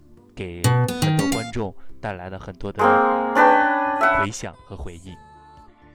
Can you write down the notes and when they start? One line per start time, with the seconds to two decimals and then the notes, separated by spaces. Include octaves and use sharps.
0.64 B2
0.88 B3
1.02 D#3
1.19 C#4
1.32 F5
2.79 G#3 A#3 C4
3.35 C#4 D4 B4 G5
4.01 E5 F#5